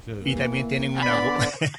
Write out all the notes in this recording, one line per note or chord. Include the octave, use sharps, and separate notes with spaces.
E3 A#3
D3 B3 D5 B5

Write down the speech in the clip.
sí, Y sí. también tienen una go-